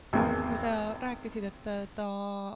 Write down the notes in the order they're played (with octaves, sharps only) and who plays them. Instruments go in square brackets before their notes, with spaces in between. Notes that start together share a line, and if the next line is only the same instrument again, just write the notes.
[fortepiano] G#1 E2 A#3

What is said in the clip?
kui sa rääkisid, et ta